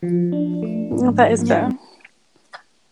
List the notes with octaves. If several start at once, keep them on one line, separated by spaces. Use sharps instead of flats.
F3
D4
A3
G#2
F3
D4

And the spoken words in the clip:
That is good. Yeah.